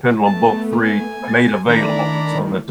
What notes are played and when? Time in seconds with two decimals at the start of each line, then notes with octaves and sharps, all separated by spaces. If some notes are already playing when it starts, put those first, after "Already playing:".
0.25 A3 B3 A5
0.84 G#5
1.68 D#3 A3 D4 E4 D5 A#5 B5